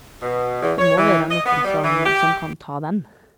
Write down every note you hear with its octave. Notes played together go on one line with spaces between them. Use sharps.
B2
E2
C#5
E3
D#5
B3
G3
E3
G4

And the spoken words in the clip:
det må være noen som, som kan ta den.